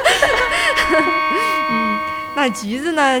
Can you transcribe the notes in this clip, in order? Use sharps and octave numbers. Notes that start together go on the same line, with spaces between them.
D#4 C#6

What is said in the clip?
嗯，那橘子呢？